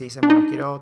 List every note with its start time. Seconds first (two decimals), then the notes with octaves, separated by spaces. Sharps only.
0.23 D4
0.30 D#4